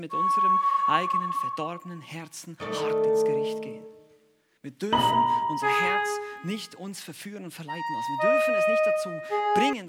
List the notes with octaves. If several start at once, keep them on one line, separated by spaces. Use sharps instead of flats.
C#6
D#3 A3 D5
A#5 B5 F#7
G#4
A#5
D#5
G#4